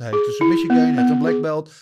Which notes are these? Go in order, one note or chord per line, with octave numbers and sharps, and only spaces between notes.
G#4
E4
B3
B3
G#4